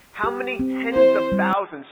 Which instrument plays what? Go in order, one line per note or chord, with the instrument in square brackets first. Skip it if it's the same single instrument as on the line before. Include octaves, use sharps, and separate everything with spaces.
[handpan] G4
C4
[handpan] E4 [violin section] C5
[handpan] G3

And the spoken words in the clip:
How many tens of thousands?